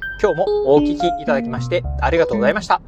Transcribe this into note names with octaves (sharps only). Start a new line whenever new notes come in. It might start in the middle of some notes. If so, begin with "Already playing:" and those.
G6
G#4
D4
F5
A#3
B2
C#2
B4
G#3